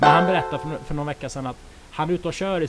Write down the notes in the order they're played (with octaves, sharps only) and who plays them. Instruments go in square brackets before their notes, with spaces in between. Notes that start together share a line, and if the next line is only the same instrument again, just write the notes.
[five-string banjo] F#4 A4 C5 F#5